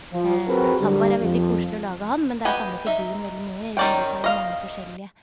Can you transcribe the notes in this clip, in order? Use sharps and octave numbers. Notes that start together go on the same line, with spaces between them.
F3
C4 F#4 G#4 A#4 B4
D3 G3
F2 F3
G4 B4 D#5 F#5 G#5
D#4 E5
D#3 C#4 D5 F#5 G5
D#5 F5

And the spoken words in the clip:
Eh, Tambar er veldig koselig å lage han, men det er samme figuren veldig mye. I den boka er det mange forskjellige.